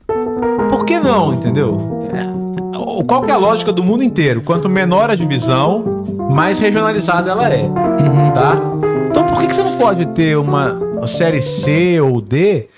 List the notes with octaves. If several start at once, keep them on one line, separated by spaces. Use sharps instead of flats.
A4
B3
A4
B3
A#4
G#3 A#4
G#3
G2
E3
G2
E3
A#3
F#3
F#3
F#3
A#3
B2
G#3 A4
F3
F3
G#3
D3
D3
D3 G#4
D3
D3
F3 D#4
F3 E4
A3 G#4
G2 G4
G2
F4
G3
D#4
B3
E3
E3
F#3
D3
F#3
F4
A#3 E4
D3
F4
D3
G#4
D#3 G4
D#3
G#4
C3
E4
D#3 F4
C3
C3
C3
A3
A3
F3 F#4
G4
F3
G#4
A3
D5
D3 D5
C5
D3
B4
G2
C5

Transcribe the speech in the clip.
por que não, entendeu? É, qual que é a lógica do mundo inteiro? Quanto menor a divisão, mais regionalizada ela é, Uhum. tá? Então por que, que você não pode ter uma, uma série C ou D?